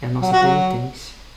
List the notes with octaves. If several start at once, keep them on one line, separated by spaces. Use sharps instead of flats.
F#3
F#4
F#3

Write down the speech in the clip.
é a nossa penitência.